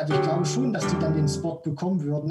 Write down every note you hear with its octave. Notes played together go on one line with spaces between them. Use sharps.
D2 D3 F#3 G4
F2 D3 G3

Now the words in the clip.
Also ich glaube schon, dass die dann den Spot bekommen würden.